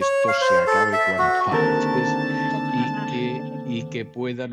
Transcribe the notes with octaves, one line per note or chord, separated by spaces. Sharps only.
C#5
F5
C5
A4
E5
F#4
D#2 D3 C4 A4 A#4 A5